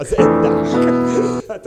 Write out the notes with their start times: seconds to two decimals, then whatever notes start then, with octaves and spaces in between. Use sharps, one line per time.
0.18 F2 E3 A3 D4
0.71 B2 B3 E4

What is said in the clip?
az Eddák. Hát